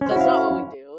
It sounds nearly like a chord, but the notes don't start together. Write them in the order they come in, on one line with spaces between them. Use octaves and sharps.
C#4 C5 F#4 E4 F5